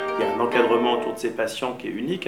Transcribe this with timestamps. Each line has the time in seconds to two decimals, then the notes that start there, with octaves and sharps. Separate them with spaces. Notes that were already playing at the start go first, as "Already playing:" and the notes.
Already playing: A#3 D#4 G4
0.08 A#4
0.21 A4
0.51 A3 C4 D#4 A4